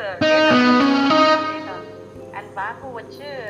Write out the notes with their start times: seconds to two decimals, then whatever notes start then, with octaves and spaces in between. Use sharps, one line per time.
0.22 D#4
0.51 B3
0.80 C#4
1.10 D#4